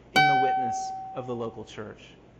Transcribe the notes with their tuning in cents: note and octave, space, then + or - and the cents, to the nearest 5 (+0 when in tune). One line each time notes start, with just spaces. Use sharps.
G5 -45